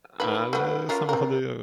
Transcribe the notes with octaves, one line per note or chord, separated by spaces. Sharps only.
D#3 B4
A3 B3
C#4 F4 A#4
C4 A#4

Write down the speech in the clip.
ale samochody